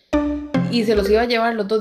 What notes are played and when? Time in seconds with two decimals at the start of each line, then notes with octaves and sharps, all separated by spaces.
0.13 C2 D4 D5
0.54 C3 F3 C4 C5
0.96 C2 G4
1.05 A#4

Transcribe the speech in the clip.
Y se los iba a llevar los dos.